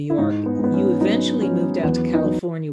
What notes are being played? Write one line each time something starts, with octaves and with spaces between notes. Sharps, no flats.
E4
G#2 D#4
B3
G#2 B3
C#4
F#3 D#4
F#3 C#4
E2 B3
D#4
F#3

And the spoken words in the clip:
York, you eventually moved out to California